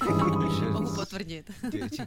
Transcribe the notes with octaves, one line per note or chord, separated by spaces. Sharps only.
E6
G#1 G2 E3 G#3 C#4 B5 D#6
C#6 E6
B5 D#6